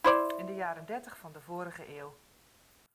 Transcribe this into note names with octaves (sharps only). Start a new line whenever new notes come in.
E4 C5 D5